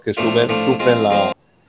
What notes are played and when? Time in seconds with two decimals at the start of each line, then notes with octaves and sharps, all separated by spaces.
0.17 A2 F3 A3 D4 F4
0.49 A2 F3 A3 D4 F4
0.80 F3 G#3 C4 F4
1.10 F3 G#3 C4 F4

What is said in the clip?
que sufren la,